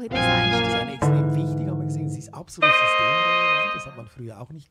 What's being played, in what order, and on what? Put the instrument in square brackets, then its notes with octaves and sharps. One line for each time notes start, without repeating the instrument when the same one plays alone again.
[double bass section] A#1 F#2 F3 [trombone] C4 [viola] F5 G#5
[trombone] A#3
[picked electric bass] G#2 E3 [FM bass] D3
[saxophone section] A#3 C5 D#5